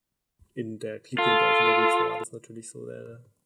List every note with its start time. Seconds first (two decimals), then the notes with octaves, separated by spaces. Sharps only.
1.18 F4 A4